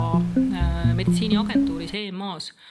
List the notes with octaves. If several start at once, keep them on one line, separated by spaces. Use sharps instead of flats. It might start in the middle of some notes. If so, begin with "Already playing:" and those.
Already playing: A#2 F#5
F3
C4
C2
A#2
F3
G#3
C#4